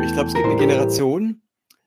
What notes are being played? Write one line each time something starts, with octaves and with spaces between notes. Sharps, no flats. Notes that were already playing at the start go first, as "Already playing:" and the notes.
Already playing: E2 E3 A3 G5 A5
A#4
A2 E3 G3 C5
G4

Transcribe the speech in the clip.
Ich glaube, es gibt eine Generation,